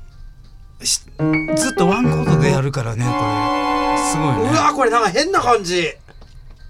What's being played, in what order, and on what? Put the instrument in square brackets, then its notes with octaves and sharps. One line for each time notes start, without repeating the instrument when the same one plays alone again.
[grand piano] D#3
C#7
D#4
G6
G4
D#7
D#2
D#2
F#3
[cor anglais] C#4 [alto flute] D4 [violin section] B4 A5 C6 [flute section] C#5 F#5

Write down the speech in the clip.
しずっとワンコードでやるからねこれ。すごいね。うわこれなんか変な感じ。